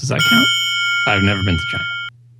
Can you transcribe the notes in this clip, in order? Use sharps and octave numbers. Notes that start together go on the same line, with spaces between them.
F6 C#7 F#7 G7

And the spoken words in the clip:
Does that count? I've never been to China.